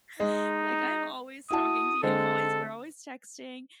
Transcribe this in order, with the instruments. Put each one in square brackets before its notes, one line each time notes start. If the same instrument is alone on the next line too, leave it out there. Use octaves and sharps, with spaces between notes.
[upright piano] G#3 D#5 [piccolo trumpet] D#4
[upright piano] E4 F#4 A5 [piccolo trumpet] D#6
[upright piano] D3 G#3 C4 [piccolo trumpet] A4